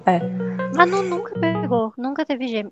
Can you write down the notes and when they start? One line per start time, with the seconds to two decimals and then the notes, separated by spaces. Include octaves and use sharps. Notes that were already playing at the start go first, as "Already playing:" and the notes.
0.21 B2 F#3 B4
0.40 A#4
0.59 C5
0.79 B4
0.97 B4
1.17 A#4
1.35 A#2 F#3 A#4
1.55 G#4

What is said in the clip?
É. Manu nunca pegou, nunca teve gêmeo.